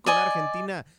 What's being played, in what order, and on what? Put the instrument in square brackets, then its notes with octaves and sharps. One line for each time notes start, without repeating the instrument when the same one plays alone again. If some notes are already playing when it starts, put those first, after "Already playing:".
[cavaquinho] D5 D#5 G#5